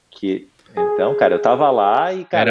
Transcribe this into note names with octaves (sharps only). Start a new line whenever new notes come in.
G#4